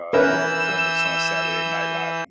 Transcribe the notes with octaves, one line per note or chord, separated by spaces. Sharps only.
E3 C#4 A#4 B4 E5 E6 G6